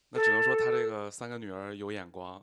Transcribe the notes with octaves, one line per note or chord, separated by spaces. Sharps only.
A4